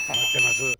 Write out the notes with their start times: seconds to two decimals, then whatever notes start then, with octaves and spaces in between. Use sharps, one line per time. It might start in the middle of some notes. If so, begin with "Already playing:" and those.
Already playing: E7
0.14 G7
0.39 E7